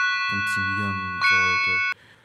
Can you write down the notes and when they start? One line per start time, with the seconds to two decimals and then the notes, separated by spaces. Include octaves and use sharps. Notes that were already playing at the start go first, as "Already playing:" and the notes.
Already playing: C#6 F#6 B6 E7
1.22 C#6 F#6 C#7 E7